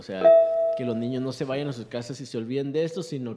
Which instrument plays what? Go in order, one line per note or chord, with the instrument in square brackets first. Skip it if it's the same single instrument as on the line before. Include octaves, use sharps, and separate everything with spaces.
[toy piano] A#4 E5